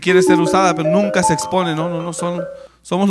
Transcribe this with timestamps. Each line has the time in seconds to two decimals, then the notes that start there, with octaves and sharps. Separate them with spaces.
0.08 F#4
0.27 D#4
0.46 C#5
0.65 F#5
0.84 D#5
1.03 C5
1.23 A5
1.42 C#6
1.61 F#5
1.80 C5
2.00 C#6
2.19 C5
2.38 C#5